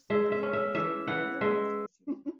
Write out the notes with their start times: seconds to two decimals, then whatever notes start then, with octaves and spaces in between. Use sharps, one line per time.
0.10 G#3 E5
0.32 E5
0.43 C#4
0.53 E5
0.75 E3 E5
1.07 E3 F#5
1.41 G#3 E5